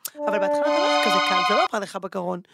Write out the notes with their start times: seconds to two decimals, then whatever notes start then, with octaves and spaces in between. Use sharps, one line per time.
0.17 D4
0.62 F#5 C6 D#6